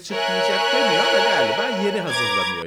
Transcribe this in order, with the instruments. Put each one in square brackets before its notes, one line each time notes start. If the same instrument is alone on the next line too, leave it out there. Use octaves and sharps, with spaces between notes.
[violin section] A#4 C#5 E5 G#5 F#6
B4 A#5 D6 G#6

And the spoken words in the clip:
çıkmayacak demiyor ama galiba yeri hazırlanıyor